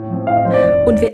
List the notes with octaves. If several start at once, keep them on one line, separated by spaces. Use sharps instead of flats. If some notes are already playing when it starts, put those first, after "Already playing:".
Already playing: A2
F3 C4
A2 F5
D#5
F3 C4 C5
D5
F1
D#2 D#3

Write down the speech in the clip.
Und wir